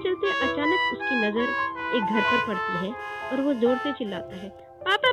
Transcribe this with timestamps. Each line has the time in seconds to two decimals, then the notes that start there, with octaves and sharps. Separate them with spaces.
0.24 C#5
0.62 B5
1.00 G#5
1.38 C#5
1.76 B4
2.14 B4
2.53 A4
2.90 G#4
3.66 A4